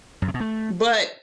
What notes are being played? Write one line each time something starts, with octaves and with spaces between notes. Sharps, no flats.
F#2
C3
B2
A3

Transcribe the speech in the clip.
But